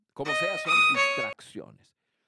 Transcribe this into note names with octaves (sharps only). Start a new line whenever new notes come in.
D#5
D#6
C#5